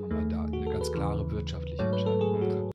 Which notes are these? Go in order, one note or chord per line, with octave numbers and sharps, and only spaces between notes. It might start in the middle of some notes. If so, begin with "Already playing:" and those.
Already playing: G#4
D#2 D#3 A3
F#4
A4
B4
D#2 C#3 E3
G#2 F#3 A3 C#5
B4
A4
G#4
F#4